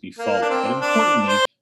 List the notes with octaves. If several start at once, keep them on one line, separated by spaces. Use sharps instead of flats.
A#3
D4
C4
D4
C5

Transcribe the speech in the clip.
be followed. But importantly,